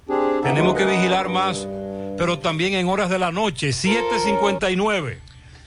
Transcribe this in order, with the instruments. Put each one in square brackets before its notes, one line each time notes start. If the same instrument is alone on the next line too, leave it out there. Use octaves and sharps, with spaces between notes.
[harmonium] C4 D4 G4 G#4
C#3 E3 B3 D#4 A4 E5
D2 E3 F#3 G#3 F4 B4
C#4 A#4 B4 D#5 F#5
G2
[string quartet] F4 A4 C5 [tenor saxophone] A#4
[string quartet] C#4